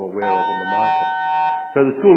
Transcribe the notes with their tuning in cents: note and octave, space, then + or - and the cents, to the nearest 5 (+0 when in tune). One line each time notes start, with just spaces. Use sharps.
F#5 +40 A#5 -25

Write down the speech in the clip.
aware of on the market. So the School